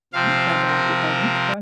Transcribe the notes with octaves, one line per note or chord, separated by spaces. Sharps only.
C3 F3 C4 F5
A#4